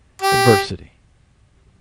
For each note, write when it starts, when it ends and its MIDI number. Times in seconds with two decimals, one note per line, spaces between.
0.22 0.60 67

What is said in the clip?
adversity